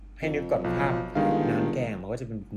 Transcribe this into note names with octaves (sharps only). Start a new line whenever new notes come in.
F2
B1 F3
G1 D#3 G#3 F5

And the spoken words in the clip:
ให้นึกก่อนภาพน้ำแกงมันก็จะเป็น